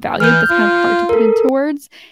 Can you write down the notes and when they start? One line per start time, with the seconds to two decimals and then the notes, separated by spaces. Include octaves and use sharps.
0.20 E3 F6 G6
0.50 F4
1.09 A4 A#4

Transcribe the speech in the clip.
valued, that's kind of hard to put into words.